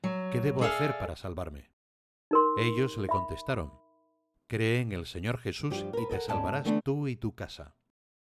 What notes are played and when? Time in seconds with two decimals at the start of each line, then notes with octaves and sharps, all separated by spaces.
0.04 F#3
0.61 G#4 A4 D5 E5 F5
2.31 D#4 A#4 C6
3.09 E5 B5
5.70 G2 F3 G4
5.93 A#4 B4
6.09 A4 A#4 D#5 F#5
6.28 G#2 B3 C#4 D5 A5
6.65 D3 E3 A3 B3 C#4 D4